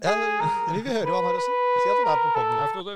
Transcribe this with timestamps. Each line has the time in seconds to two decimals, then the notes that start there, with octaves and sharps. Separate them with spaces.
0.07 G#4
0.41 A#4
1.05 B4
1.38 B4
2.03 A#4
2.36 A4